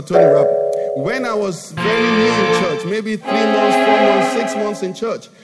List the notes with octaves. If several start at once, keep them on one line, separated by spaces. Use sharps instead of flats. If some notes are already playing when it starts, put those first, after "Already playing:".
G#4 B4 C#5 D5 E5 F#5
F3 A#3 A4 D6
C4 C#4 G#4 E5 G5